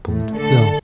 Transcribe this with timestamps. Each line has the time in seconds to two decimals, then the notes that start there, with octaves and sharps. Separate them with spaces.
0.09 A2 A3
0.36 D3 A3 A4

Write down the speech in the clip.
Punkt. ja.